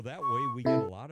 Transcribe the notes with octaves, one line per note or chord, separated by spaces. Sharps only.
C#6
C3 E4 A4